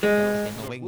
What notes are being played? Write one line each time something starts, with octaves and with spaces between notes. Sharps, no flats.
G#3